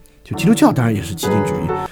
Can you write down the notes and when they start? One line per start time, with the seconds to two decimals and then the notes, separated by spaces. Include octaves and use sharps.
0.33 E2 D3 F#3
1.23 F#2 D3 F#3 G#4 B4
1.68 F#4 A4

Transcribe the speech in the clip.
就基督教当然也是激进主义，